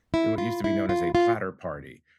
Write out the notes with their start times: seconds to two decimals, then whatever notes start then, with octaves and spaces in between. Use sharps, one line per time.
0.14 E4
0.38 F4
0.64 E4
0.89 F4
1.15 F4